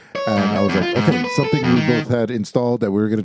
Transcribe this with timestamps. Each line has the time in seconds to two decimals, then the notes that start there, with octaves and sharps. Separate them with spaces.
0.16 C#5
0.37 G#2
0.56 C#5
0.69 E2
0.82 F4
0.95 G#2
1.12 B3
1.24 B4
1.44 A4
1.64 F2
1.76 D#3